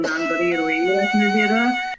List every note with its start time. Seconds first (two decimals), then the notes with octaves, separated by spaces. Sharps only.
0.17 E5
0.55 F#5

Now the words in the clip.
Nándor írói életművéről,